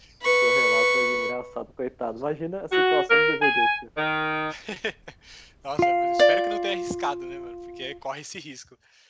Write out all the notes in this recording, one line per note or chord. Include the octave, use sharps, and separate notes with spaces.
B4 C#6
F#4
A#4
G#5
D#3
F4 F5
D5